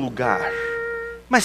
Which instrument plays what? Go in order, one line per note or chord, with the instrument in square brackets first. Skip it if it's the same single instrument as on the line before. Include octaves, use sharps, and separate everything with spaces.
[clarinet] A#4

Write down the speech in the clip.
lugar. Mas